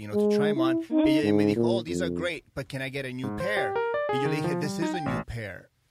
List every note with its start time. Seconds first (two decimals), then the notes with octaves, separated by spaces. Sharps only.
0.13 G#3
0.56 E4
0.92 D#4
1.23 G#2
1.56 A#2
1.88 F2
3.23 G#2
3.40 C5
3.57 G4
3.76 A#4
3.94 D5
4.09 G#4
4.25 D#3
4.44 F3
4.63 G3
4.82 D#4
4.94 G5
5.06 A1